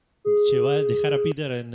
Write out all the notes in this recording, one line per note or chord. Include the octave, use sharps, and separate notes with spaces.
G#4